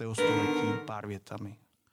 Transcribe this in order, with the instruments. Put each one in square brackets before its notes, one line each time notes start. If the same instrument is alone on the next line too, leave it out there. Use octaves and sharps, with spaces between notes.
[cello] D3 D#3 [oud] B3 [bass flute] D4 [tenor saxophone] A#4